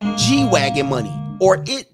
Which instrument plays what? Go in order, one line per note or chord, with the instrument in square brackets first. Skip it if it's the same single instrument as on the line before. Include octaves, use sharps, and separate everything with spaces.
[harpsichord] G#3
[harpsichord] A#3 [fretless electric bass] D4
[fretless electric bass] A#2
[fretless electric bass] A#2 [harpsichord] A#3
[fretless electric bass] G3
D4
D3
D3
G#3
D4
D3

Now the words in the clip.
G Wagon money or it